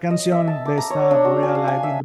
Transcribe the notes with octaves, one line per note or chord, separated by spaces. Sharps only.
D#5
E5
A5
D6
A#5
C#5
D4
F#4
G#5
F5
G#5
E5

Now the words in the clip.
canción de esta Buried Alive in the